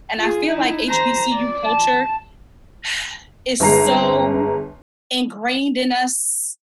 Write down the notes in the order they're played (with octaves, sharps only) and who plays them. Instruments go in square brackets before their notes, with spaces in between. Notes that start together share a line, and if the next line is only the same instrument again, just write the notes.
[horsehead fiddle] F4 G#4
D#4 E4
C5 A#5
D5
A5
[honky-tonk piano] G1 G#3 A#5 C7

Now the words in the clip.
And I feel like HBCU culture is so ingrained in us.